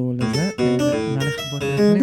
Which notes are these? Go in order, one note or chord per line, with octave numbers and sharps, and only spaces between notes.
A2
A4
B2
D4
A2
A#4
E5
C#3
G#3